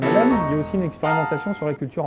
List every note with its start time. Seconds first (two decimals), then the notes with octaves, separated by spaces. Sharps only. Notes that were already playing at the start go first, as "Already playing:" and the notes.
0.02 C3 F#3 B3 E4 A4
0.30 E1 D#4 A#5 C#6
1.03 F5 F#5 A5 A#5 D#6 F6